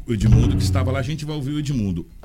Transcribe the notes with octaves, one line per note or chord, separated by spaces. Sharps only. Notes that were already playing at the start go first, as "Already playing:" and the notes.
A#2
D3
F#2